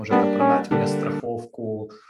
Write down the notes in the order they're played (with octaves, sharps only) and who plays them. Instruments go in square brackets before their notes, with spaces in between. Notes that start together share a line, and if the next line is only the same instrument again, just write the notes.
[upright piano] G3 A#3 D4 [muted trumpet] B3
[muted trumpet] C#4
[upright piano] D3 G3 A#3 D4